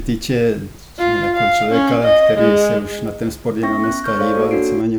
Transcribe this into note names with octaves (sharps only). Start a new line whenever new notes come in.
F4
F5
C#4
D#5
G#3
B3 C#4 E5 G5 C#6 A#6
F#6
C#5 C#6 F6 G6
G#4 A4 C5 D5 F5
A#3 F#4 A4
D4 F#4 C#5 C7 D7